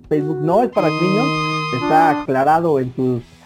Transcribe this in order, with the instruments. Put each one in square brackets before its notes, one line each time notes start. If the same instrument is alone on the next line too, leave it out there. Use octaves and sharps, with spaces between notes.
[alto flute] F#4
[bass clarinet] D#3 [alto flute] D#4 [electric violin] C6 D#6
[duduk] D4 [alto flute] F4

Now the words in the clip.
Facebook no es para niños, está aclarado en sus